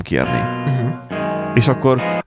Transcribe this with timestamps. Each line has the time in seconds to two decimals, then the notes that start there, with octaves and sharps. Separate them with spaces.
0.23 B2 F#3 A#3 F4
1.11 F#2 D#3 G#3
1.98 F3 G#3 B3 D#4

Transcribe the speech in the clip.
kérni. Uh-huh. És akkor